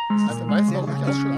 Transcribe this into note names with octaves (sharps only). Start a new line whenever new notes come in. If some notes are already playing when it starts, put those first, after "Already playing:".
Already playing: A#5
G#3
A#2
G#3
C#3
C#3
C#4